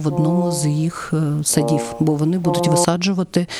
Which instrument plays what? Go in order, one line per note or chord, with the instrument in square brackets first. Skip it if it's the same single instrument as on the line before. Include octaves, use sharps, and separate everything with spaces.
[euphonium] F3
A#2
F3